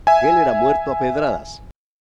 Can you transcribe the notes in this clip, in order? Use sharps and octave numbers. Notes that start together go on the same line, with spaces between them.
E5 G#5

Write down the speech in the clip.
él era muerto a pedradas.